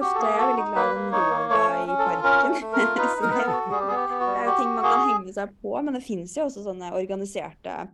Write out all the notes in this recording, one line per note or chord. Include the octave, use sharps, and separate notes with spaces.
F#4 G4
A4
A#3 G#4
F#4 A4
D#4
A#3 B4
A#3
D#4 C#5
A#3
A3 C#5
C#4
C#4
A4
F4
C#4 A#4
A3
A3
A#4
F4
D#4 B4
D#4
A#4
B4
B3 A#4
A4
F#4
G3 G#4
G4
G#4
B3
G4
B3
F#4
G3
F#4 G4
F#4
A#3 G#4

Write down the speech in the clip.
Ofte er jeg veldig glad i sånn yoga i parken. så det er, jo, det er, jo, ting man kan henge seg på. Men det finnes jo også sånne organiserte